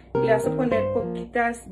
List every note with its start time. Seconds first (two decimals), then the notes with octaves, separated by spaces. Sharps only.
0.15 C3 A#4
0.44 D#3 C4
0.71 G2 C5
1.00 F3 A#3